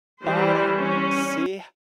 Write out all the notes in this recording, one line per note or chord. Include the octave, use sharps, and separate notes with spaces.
E3 G3 C5
C#4